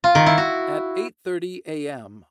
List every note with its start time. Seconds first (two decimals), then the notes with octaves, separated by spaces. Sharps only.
0.04 F4
0.15 D#3
0.26 E4
0.38 F#4